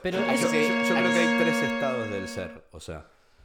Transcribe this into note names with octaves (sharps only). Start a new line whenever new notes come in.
A#3 C#5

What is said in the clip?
Pero eso- yo, creo que hay tres estados del ser, o sea,